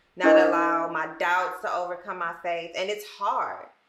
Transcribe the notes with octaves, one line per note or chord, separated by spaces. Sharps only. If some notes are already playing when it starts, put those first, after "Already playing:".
D4 E4 G#4 A#4 B4 D#5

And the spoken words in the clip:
not allow my doubts to overcome my faith. And it's hard.